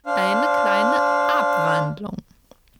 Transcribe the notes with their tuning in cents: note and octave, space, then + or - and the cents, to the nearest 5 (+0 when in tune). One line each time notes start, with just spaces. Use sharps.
D4 -20 C5 +0 F5 +0